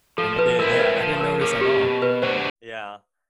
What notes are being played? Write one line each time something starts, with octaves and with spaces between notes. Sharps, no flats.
F3 A4
B4
G#3 C4 E4 A#4
C5
B4
F3
A#4
A#3 C#4 G#4
G4
B2
B4
F#3 A3 D4 F#4 C5